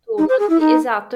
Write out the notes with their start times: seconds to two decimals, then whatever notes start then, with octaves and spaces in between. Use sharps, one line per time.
0.18 D#4
0.28 C5
0.39 G#4
0.49 E4
0.60 D#4